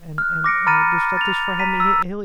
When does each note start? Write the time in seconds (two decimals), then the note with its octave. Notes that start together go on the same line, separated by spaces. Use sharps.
0.18 F6 F#6
0.44 D6 A#6 C#7 D7
0.67 A#5 B5 F6 A6 C#7 D#7
1.17 A6 F7
1.59 A#5 B6 D#7
1.80 E6